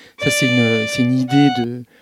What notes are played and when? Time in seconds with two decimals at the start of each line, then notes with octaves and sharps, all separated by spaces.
0.20 D5
1.29 F#5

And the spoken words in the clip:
Ça, c'est une, une idée de,